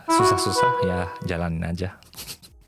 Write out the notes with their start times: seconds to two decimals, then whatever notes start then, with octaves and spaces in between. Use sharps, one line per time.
0.09 E4
0.19 F#4
0.57 B4